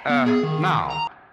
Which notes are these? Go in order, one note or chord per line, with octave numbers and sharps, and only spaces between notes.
B3
G#4
D#3
A#5